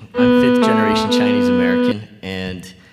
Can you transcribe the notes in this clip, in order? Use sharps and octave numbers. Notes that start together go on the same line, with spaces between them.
B3
A3
B3